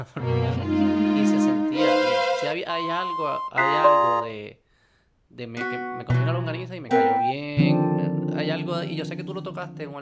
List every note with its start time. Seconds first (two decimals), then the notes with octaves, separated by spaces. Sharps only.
0.19 F#2 B2 A#3
0.63 G#3 D#4 F4
1.76 B4 C5 F5
2.69 C6
3.58 F4 G#4 A#5 F#6 B6 C7
3.84 D5 C6
5.57 B3 F#4
6.10 B2 E3 F#3
6.91 B3 C4 A#4 G5
7.57 D3 D#3 F3 C4 D4